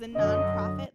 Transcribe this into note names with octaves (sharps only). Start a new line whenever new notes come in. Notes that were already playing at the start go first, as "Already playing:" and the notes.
F#2 D3 F#3 D#5